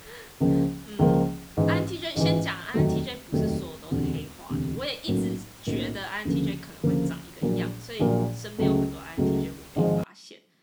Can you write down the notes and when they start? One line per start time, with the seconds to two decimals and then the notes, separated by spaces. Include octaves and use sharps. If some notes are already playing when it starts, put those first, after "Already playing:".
0.40 C#2 C#3 F3 A#3
0.99 C#2 C#3 F3 A#3
1.57 A1 G#2 E3
2.16 A1 G#2 E3
2.74 F1 D#2 D#3 F#3 A3
3.32 F1 D#2 D#3 F#3 A3
3.91 E1 D2 C3
4.49 E1 D2 C3
5.07 B1 A2 F#3 A#3 C#4
5.66 B1 A2 F#3 A#3 C#4
6.25 D2 C#3 F3 A#3
6.83 D2 C#3 F3 A#3
7.42 A#1 A#2 F#3 A#3
8.00 A#1 A#2 F#3 A#3
8.58 C#2 C#3 F#3 A3
9.17 C#2 C#3 F#3 A3
9.76 G#1 G#2 F3 G#3